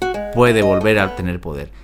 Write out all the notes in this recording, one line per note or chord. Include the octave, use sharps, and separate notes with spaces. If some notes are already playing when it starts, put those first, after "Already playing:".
F#4
G#3
E4
D#5
A3
B3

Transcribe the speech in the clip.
puede volver a tener poder.